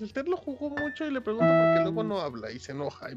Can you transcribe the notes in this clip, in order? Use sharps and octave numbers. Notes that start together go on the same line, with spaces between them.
A6
E3 E5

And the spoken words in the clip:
Usted lo jugó mucho y le pregunto porque luego no habla y se enoja y